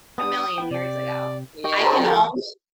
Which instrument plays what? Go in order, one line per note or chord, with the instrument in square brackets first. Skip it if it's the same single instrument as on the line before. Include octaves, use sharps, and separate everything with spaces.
[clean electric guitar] B3 D4 [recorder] D#6
[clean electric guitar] B3 E4 G5
[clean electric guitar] C3 G4 [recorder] D5
[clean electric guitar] G4 D#5 G5 [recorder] C#6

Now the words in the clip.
a million years ago. Yeah. I can almost